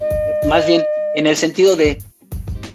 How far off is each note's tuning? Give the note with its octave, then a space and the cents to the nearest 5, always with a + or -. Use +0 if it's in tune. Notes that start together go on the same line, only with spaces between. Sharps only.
D#5 -40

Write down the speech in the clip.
más bien, en el sentido de,